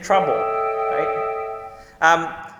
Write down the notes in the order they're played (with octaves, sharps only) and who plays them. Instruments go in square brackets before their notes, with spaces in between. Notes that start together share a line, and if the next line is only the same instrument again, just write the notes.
[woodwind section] A4 C#5 D#5 E5 G5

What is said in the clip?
trouble, right? Um,